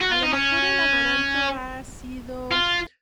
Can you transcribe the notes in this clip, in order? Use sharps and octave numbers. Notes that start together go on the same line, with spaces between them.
F#4
F4
D#4
C#4
F4